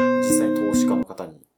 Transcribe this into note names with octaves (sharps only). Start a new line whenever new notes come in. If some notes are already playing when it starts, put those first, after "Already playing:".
Already playing: B3 C5
D#4
B3